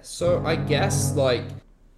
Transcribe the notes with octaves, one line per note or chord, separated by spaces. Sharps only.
G1 C#3 B3